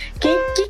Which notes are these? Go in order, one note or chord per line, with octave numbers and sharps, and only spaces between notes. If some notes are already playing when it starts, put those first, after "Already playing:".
C5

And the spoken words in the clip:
Quem que,